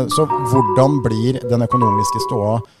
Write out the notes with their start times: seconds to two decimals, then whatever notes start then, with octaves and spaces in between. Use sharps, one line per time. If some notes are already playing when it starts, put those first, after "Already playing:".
Already playing: D4
0.11 D6
0.30 F#4 A#5
0.55 B5
0.68 F#4
1.06 G4
1.44 B4
1.72 C#6
1.82 G4 B5
2.20 G4